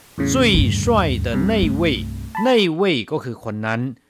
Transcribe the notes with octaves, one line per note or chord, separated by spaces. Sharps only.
E2 A2 C#3
D2 G2
C2 G2 C3
A3
A5 B5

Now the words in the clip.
最帅的那位那位ก็คือคนนั้น